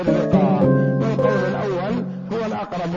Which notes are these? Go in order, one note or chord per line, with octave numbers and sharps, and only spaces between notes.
D#3 A3 D4 E4 C#5 D#5
D3 F#3 G3
C#3 C4 F4 C5
B4 C5
F#3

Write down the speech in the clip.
الرقاع. والقول الأول هو الأقرب